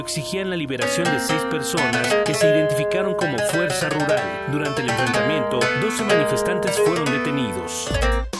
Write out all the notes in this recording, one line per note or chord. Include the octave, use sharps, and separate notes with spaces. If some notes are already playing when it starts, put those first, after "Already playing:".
Already playing: D#4 F4
B3 C#4
A#3 C4
A#3 C4
A3 B3
A3 B3
B3
G#3 A#3
G#3
A3
G#3
G3
G#3
F#3
G3
F#3
F3
F#3
G3
G#3
G3 A3
A3
A#3
G3 A3
C4
B3
G#3 A#3
A3 B3
A3
G#3 A#3
G3
G#3
A3
A#3
A3 B3
D4
C#4
A#3 C4